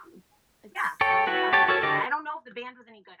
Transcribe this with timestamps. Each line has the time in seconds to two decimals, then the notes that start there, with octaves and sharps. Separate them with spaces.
1.01 A4 C#5 G5
1.27 E4 F#4 B4
1.53 G4 C#5 G5 A5
1.68 F#4 A4 A#4 C#5
1.83 D3 G4 D#5 G5 D6